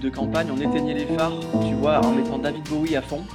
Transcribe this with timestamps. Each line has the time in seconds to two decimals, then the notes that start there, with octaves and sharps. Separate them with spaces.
0.20 A2
0.65 B3
1.09 E3
1.53 A2
1.98 A#3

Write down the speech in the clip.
de campagne, on éteignait les phares. Tu vois, en mettant David Bowie à fond.